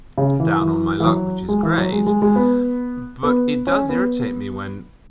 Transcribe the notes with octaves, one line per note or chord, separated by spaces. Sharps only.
C#3
E3
E3
E3
F#3
G#3
E3
F#3
G#3
G#3
G#3
B3
B3
C#4
B3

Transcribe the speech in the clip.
down on my luck, which is great. But it does irritate me when